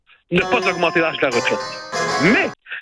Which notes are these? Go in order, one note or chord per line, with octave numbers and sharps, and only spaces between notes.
F#3
F4
C4 D4 G4 B4
D#4
E3 G#3 A#3 F4 G#4 B4
G#3 C#4 D#4 E4 G4 F#5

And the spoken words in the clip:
ne pas augmenter l'âge de la retraite. Mais